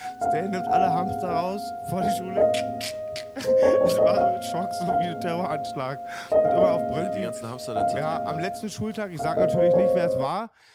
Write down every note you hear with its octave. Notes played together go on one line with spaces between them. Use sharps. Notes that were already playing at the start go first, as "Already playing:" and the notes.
Already playing: F#5
F5
F#5
F5
F#5
F5
F5
D#5
C5
C#5
C#5
D#5
F5
F5
D#5
F5
D#5
F5
F5
D#5
C5
C#5